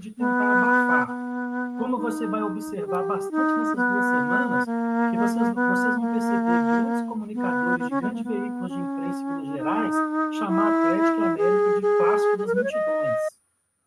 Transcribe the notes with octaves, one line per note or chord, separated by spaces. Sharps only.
B3
B3
D#4
G#4
G4
D#4
B3
A#3
B3
A#3
B3
B3
C#4
B3
A#3
B3
C#4
D#4
E4
G#4
G#4
G#4
A#4
B4
C#5
D#5